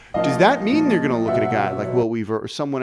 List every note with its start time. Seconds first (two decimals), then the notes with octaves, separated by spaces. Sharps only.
0.14 A#2 F3 A#3 D#5 F5
0.71 A#2 F3 A#3
1.27 C#2 B2 F#3 E5 F#5
1.84 B2 F#3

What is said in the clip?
Does that mean they're going to look at a guy like Will Weaver or someone